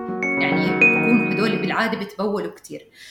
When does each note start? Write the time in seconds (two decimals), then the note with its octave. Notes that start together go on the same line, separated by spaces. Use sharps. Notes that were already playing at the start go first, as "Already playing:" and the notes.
Already playing: A#3 F#4
0.08 F#3
0.23 C#4 C#7
0.37 C#3
0.52 D#3
0.66 F#3
0.81 A#3 D#7
0.95 D#3